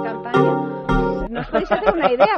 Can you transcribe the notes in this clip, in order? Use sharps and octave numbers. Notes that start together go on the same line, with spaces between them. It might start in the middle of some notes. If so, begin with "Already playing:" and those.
Already playing: D3 F#3 G4 A#4
D3 F#3 C4 G4 A#4
D3 F#3 C4 G4 A#4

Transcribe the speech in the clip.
campaña, no os podéis hacer una idea.